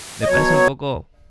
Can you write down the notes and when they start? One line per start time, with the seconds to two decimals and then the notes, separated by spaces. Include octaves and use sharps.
0.23 D#5
0.27 B2 F#3 C#5